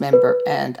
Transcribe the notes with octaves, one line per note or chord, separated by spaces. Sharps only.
B4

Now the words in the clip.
member, and